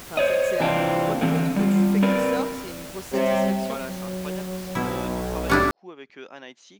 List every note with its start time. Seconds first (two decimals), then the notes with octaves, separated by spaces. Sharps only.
0.17 C5 C#5 D#5
0.60 C3 E3 C4 D4 F4
1.21 D3 E3 C4
1.56 G3 F4
2.02 C4 A#4 B4 D5
3.12 C3 G3 C#5 E5
3.78 F#3
4.75 B1 E4
5.50 C#4 D4 E4 G4